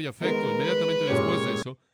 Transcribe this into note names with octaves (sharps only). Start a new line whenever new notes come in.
D#3 G#3 B3 A#4
B4
A#2 G#3 C#4 G4 A#4 C#5